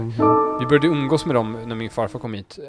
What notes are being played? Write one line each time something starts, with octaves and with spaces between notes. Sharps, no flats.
D#4 A4 D#5 D6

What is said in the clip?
Mm, mm. Vi började umgås med dem när min farfar kom hit.